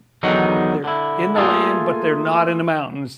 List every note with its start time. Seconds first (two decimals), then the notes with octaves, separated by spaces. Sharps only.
0.23 E2 D3 D#3 F#3 D#4
0.84 D3 E4
1.36 A3 A#3 F4 G#4 A4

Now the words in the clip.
they're in the land, but they're not in the mountains.